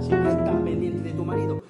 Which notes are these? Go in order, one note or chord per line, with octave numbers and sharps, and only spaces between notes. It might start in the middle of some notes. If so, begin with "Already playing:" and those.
Already playing: E1
F3 F#4
E4
E1
E4
G#3 F4
G#1
G#1
G#1
G#2 A#4